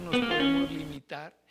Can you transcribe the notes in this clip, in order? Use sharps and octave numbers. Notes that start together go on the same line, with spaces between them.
B3
A#3
F4
C#4